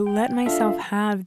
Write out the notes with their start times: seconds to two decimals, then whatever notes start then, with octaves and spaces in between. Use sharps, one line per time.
0.06 G5
0.46 D4 F4 A4 E5 F5